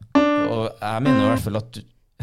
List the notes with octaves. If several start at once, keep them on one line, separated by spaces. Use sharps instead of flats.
D4
C4